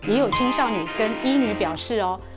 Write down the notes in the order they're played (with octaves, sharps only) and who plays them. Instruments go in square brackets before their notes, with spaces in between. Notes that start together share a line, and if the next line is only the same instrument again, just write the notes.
[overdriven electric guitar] D#2
[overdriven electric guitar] D#4 G#4 [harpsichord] C6
[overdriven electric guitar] D#4 F4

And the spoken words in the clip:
也有青少女跟医女表示哦，